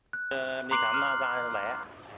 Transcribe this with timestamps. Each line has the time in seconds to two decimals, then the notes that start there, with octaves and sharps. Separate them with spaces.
0.13 F#6
0.71 A#5 C6 D6 F#6 C7 F#7
0.94 F6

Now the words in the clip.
Em đi khám da bé.